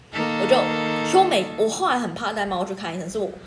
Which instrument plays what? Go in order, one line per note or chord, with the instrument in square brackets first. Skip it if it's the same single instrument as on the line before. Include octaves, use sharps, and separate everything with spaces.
[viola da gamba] D#3 A#3 A4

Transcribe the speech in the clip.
我就其实我每我后来很怕带猫去看医生，是我